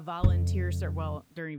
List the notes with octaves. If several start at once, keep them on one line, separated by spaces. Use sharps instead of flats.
F2 C#3